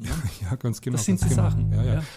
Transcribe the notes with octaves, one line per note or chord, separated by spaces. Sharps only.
G#1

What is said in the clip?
Ne? ja, ganz genau. Das sind die genau. Sachen. Ja, ja.